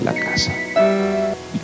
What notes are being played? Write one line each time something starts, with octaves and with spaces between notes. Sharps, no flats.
B6 C#7
G3 E5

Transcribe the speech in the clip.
la casa. Y